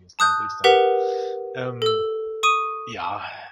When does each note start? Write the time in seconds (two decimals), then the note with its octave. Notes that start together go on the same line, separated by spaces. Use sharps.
0.19 A5 D#6 F#6 G6
0.64 G4 A#4 B4 F#5 B6
1.82 A4 E6
2.43 C#6 D#6 D#7